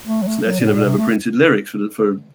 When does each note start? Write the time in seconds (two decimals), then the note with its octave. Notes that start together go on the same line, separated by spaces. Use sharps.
0.07 A3
0.22 F#3
0.28 A3
0.41 A3
0.47 F#3
0.60 A#2
0.65 A2
0.75 A#2
0.85 C3
0.98 A3